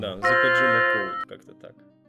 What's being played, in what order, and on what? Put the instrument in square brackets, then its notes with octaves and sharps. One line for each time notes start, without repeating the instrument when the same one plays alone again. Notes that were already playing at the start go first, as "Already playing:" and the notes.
[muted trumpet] F4 [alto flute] C5 [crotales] E6 A#6